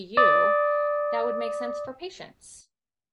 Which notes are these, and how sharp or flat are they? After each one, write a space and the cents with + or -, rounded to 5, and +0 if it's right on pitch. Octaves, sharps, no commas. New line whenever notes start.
D5 +0 D#6 +20